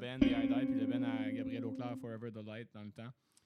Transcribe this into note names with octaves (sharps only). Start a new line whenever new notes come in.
C4 C#4